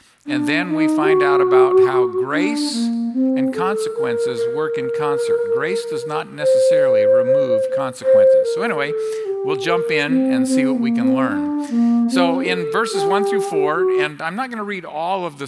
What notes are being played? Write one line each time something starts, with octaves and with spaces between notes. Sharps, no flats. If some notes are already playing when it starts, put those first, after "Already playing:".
D4
D#4
G4
F#4
D4
A#3
C4
A4
A#4
A#4
C5
C5
A#4
A4
G4
A#4
C4
C4
A#3
C4
D4
A#3
C4
A#4
A4
G4
F#4